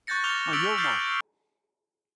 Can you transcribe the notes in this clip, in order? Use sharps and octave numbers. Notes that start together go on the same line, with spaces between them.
C#6 F#6 G6 A6 A#6 C#7
D6 F6 G6 A#6 F7 G7
C#6 E6 A6 B6 D7 F#7
F6 G6 A6 C7 G7